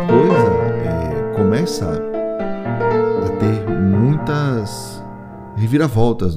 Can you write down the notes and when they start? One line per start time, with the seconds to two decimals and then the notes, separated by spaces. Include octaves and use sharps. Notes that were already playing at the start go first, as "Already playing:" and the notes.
Already playing: F3 C5
0.08 A3 A#4
0.30 C5
0.34 A#2 A#4
0.59 A#2
0.86 E4
1.11 A3
1.37 A#3 A4
1.62 D3
1.88 A3
2.14 E4
2.39 G3 G4
2.65 A#2
2.80 A#4
2.90 A#3 A4
3.16 G2
3.41 A3 G4
3.67 F4
3.93 C2
4.18 A#2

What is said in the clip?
coisa é, começa a ter muitas reviravoltas,